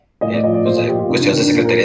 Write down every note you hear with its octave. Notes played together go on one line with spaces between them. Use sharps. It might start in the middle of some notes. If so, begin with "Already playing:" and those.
A2 D#5
D5
F3 D#5
D5
A#2 C5
D#5
F3 G4
F4
C3 D#4
D4
D#3 D4
D4
A#2
A#4